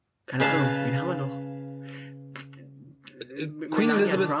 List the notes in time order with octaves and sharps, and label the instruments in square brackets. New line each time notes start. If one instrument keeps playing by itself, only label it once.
[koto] C#3 B4 F5 A5
[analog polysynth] D#3 D4 D5 A6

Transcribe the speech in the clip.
keine Ahnung, wen haben wir noch? Queen Melania Elizabeth Trump?